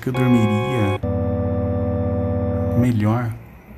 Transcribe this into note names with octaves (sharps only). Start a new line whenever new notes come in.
F#4 C5 G#5 C#6
F2 G#2 B3 D5